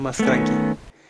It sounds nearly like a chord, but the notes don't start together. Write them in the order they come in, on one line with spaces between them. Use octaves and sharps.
A3 B3 C#4 D#3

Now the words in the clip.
más tranqui.